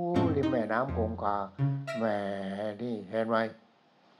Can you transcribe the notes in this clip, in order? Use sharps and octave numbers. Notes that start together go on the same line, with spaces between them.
F#2 A2 G#3 C4 C#6 G6
D#4
F2
C#3
E5 F6 A#6 B6 D7 E7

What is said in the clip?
ริมแม่น้ำคงคาแหมนี่เห็นไหม